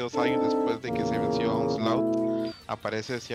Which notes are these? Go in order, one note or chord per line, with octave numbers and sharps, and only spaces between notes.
C4 D4 D#4 A4
E2 A#2 C#3 A#3
B2 A3 E4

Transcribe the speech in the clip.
dos años después de que se venció a Onslaught aparece